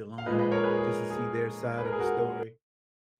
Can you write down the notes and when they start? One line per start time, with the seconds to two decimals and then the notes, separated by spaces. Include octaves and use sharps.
0.18 F5
0.26 A#2 F3 G#3 B4 D#5
0.39 B4 D#5
0.51 A#4 C#5
0.64 G#4 B4
0.77 G#4
1.10 G#4
1.78 B4
1.85 A#4
1.92 G#4
2.00 F#4 A#4